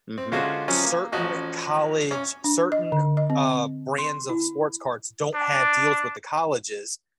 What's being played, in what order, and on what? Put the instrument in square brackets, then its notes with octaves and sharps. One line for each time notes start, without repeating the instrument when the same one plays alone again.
[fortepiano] C4
D3 G#3 C#4 F4 F#4 C5
F3 F#3 C#4
A#3
A1 F3 C#4 F#4 D#5
C#4 C#5
[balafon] D4
D#5
D3
D#5
C4
C6
E4
[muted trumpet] D4